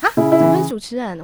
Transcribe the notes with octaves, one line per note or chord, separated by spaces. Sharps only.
C#3 E4
E4
E3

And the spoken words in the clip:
啊怎么会是主持人？